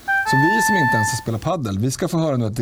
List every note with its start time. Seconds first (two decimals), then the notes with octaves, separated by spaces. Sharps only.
0.08 G5
0.27 A5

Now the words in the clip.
Så vi som inte ens har spelat paddel, vi ska få höra nu att det